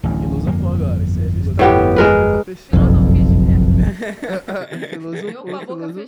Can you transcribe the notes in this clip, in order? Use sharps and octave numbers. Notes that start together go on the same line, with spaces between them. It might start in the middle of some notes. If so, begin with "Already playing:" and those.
D1 A1 D2
G1 F2 A#3
A2 B3 G4
G#3 A#4 B4
F#1 B1 F2